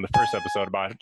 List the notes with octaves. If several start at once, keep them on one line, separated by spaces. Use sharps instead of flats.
G#5